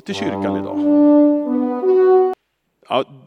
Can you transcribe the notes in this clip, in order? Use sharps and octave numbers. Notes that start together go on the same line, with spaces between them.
G2
D4
B3
F#4